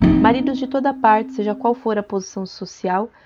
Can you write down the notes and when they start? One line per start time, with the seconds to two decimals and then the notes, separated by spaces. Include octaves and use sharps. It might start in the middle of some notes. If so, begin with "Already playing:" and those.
0.02 C4 D#4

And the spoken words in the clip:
maridos de toda parte, seja qual for a posição social,